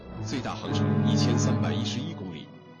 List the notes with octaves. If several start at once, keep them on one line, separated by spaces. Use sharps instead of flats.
A2
G#2 B2 D3 G#3 A3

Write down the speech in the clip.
最大航程一千三百一十一公里。